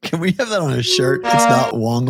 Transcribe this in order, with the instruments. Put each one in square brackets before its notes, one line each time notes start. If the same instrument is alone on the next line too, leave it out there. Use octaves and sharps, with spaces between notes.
[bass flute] F#4
[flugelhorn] A#3 [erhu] A#4 [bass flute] D5